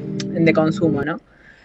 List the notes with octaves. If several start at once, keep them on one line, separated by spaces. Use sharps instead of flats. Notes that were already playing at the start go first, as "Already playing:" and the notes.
Already playing: C3 D#3 G3 A4
A2 E3 G3
B2 F#3 G#4